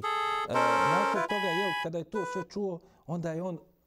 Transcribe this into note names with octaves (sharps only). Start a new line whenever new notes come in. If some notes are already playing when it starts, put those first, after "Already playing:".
G#4 A4
C#4 A4 A#4 C5
E4 F4 B4
G#5 B5
B4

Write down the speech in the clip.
E, nakon toga, jel, kada je to sve čuo, onda je on